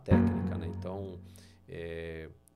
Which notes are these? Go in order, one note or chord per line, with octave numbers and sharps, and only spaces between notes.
F#2 F#3 G3 A#3